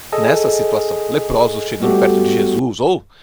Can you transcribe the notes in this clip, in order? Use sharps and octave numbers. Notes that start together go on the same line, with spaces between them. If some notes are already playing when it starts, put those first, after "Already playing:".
G#4 A4 D#5 G#5
G3 A3 B3 F#4 G4 A4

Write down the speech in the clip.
nessa situação, leprosos chegando perto de Jesus ou